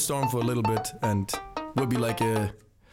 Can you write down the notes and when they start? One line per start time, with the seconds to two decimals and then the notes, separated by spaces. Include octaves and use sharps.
0.23 A5
0.41 D#4
0.65 A5
0.77 F#5
1.03 A#5
1.33 G4
1.57 D#4
1.78 G3
1.95 A3
2.09 F3
2.21 A#5
2.36 G#3